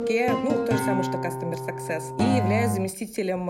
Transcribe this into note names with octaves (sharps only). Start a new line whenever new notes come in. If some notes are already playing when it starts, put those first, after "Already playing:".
Already playing: A#3
C4
A#3
C3
G#2